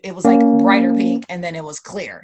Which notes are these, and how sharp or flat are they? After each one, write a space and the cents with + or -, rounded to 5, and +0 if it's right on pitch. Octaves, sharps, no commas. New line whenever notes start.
A#3 +0 C#4 +15